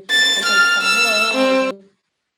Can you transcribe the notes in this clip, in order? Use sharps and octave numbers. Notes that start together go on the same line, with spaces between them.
A6
F6
E6
C4